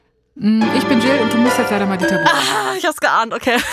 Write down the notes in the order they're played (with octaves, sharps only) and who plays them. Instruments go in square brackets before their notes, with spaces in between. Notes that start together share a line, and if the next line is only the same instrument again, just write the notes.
[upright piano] A2 F3 G3 [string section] D4 [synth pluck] G#5
[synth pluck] A#4
[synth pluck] B4 B5 F6 [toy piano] C5 F5 F#5
[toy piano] E4 D5 [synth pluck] G6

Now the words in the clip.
Mm, Ich bin Jill und du musst jetzt leider mal Dieter Bohlen. Ah, ich hab's geahnt, okay.